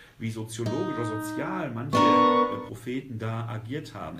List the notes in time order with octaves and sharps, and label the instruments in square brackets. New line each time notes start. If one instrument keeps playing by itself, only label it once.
[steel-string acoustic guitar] D#4
[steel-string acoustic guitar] B3 D4 A#4 [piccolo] C#6